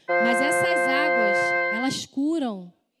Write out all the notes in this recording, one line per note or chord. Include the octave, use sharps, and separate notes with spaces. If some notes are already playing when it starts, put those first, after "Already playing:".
F3 C5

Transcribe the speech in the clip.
mas essas águas, elas curam,